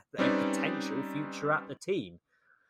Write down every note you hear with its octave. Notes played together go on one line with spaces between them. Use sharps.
G3 C4 C#4 D#4 B4 D5